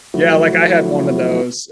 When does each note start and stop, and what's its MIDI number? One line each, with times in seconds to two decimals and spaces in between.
0.14 1.42 53
0.14 1.42 54
0.14 1.42 57
0.14 1.42 64
0.14 1.42 66